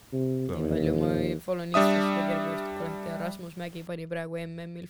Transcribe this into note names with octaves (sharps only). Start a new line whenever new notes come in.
C3
D#2
G3 D4 E5 D#6